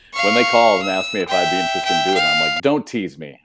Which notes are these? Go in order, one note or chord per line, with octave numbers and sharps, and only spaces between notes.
F5 C#6
E6
E5 G5
E5 G5
F5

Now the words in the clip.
when they called and asked me if I'd be interested in doing it, I'm like, don't tease me.